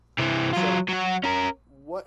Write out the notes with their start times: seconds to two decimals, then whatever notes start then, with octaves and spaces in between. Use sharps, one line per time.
0.19 C3 E3
0.53 F#3 F4
0.89 F#3 F#4
1.23 C#4 A#4